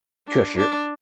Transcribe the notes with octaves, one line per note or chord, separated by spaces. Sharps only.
D4
D4